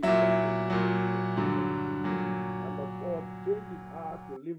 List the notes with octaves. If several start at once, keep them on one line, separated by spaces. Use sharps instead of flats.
A#2 F#3 E4 E5
A#2 F#3
G2 D3 F#3
A#2 F#3